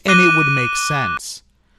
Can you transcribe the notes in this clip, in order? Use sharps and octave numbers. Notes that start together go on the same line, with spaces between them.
D6 F#6 A#6 D#7 G7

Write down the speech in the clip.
and it would make sense.